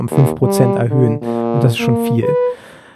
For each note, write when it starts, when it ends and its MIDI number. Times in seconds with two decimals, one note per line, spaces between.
0.11 0.31 39
0.43 0.80 55
0.91 1.14 50
1.22 1.73 46
1.79 2.15 58
2.23 2.49 71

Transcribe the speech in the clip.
um fünf Prozent erhöhen. Und das ist schon viel.